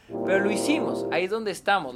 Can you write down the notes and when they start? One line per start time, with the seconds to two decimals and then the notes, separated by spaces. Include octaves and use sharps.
0.11 D#2 A#2 G3 C4 E4 G4